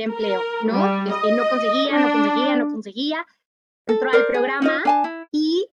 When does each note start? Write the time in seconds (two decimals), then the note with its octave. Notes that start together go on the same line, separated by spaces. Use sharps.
0.11 A#4
0.70 G3
1.13 D#5
1.90 D4
3.89 A4
4.13 A#4 C5 D5
4.34 G#4
4.62 D#4 F4 D#5
4.85 D4 G#5 A5
5.04 E4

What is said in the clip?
empleo, ¿no? Este, no conseguía, no conseguía, no conseguía. Entró al programa y